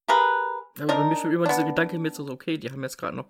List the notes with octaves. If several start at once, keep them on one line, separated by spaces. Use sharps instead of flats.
G4 G#4 A#4 B4
D4 D#4 A#4
B3 D4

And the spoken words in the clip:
Aber bei mir schon immer dieser Gedanke mit so, okay, die haben jetzt gerade noch